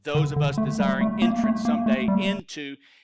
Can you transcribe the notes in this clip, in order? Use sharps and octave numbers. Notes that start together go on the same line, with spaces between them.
D3
D3
A3
G3
A3
A#3
A3
A#3
A3
G3